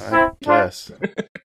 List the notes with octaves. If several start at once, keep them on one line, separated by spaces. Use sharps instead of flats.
C4 E4
D4 F4